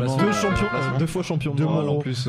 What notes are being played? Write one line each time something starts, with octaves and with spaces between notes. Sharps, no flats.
E4
G#4
E5
C#5
F4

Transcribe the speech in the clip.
l'inflation. Deux euh, champions, euh, deux fois champion Deux moral en plus.